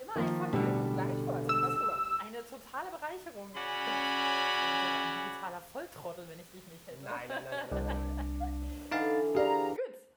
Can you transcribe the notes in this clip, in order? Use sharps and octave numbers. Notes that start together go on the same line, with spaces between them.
D#3 F3 A#3
A1 B2 D3 G3 A4
E6
C#3 C#4 F#4 D5 G#5 B5
C2 D4
D3 E3 D#4 F5 A6
G4 G#4 D5 F5 A#5